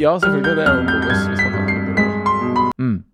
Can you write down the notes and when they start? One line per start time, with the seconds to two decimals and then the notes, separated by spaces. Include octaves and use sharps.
0.22 G3 F6
0.44 G6
0.66 F2 F6
0.88 G6
1.02 G6
1.10 G2 G#6
1.39 B6
1.54 G2
1.68 C7
1.97 G#3 B6
2.26 C6
2.41 B2
2.56 B5